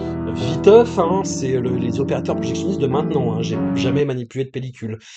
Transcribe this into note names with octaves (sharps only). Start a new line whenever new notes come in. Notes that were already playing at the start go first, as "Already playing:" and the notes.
Already playing: E2 B2 G3 B3 E4
E2 B2 G3 B3 E4
F#2 E3 G3 D4
F#2 E3 G3 D4
F#2 E3 A3 E4 G4
F#2 E3 A3 E4 G4
F#2 C#3 F#3 C#4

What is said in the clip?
viteuf, hein, c'est le- les opérateurs projectionnistes de maintenant. Hein. J'ai jamais manipulé de pellicule.